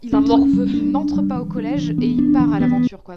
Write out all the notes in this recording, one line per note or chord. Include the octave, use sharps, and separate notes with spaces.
C#4
C#4
G3
D4
D4
G3
E3
D4
E3
B3
D4
E3
B3